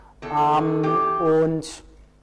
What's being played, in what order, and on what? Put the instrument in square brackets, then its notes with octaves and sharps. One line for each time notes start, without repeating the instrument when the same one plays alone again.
[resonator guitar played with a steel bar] E2 A4
D3
E2 G4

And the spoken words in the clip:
Ähm, und